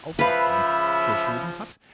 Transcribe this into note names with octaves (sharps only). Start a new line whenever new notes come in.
C#3 F3 B4 E5 F5 B5